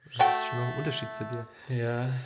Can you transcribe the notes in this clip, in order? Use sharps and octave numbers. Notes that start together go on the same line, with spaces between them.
A3 F#4 G5